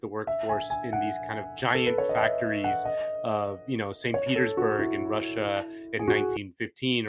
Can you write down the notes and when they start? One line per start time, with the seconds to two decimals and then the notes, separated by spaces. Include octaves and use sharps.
0.27 E5
0.49 G#5
0.70 G#5
0.93 F#5
1.75 A4
1.87 B4
1.98 C#5
2.09 D#5
2.21 E5
2.64 F#5
2.85 D#5
4.14 C#5
4.36 A4
4.57 F#4
4.78 E4
5.99 G#4
6.08 F#4